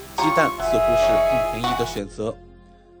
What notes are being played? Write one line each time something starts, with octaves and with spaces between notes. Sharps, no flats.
F4 G4 C#5 F5 A#5 C#6
F#3 G#4 E5
E3 D#4 C#5
E3 F#4 F#5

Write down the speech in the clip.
鸡蛋似乎是更便宜的选择。